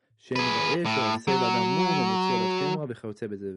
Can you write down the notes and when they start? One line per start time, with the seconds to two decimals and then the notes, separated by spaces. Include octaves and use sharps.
0.36 G#4 B4
0.86 A2
1.28 F#3